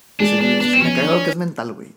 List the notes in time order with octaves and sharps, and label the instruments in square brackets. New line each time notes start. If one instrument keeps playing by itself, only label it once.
[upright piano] G#3 [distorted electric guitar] D4
[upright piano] B3 [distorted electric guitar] D4
[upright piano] B3 [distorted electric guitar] D4
[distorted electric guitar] C4
[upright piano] F3 [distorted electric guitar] C#4
[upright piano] D4